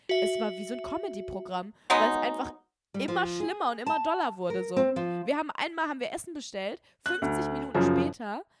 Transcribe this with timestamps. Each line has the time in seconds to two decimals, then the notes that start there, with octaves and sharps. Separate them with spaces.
0.09 F#4 E5
1.90 F#3 G#3 B3 D#4
2.94 G3
3.08 F3
3.40 G#4
3.86 A5
4.50 A#4
4.76 C4
4.96 F3
7.06 F#6
7.22 D2
7.74 F#2 C#3 F3